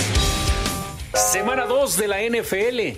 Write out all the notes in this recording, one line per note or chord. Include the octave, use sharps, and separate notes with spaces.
C#2 G3
G#3 C5 D#5 F#5
G#4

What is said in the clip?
Semana 2 de la NFL.